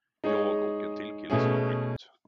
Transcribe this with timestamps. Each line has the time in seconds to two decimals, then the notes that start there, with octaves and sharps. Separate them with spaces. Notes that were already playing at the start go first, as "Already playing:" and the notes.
0.24 G#3 D#4 G#4 C#5
1.30 B2 A3 C#4 G#4